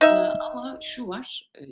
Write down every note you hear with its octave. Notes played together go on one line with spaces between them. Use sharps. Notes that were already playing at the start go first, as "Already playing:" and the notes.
D#4 E5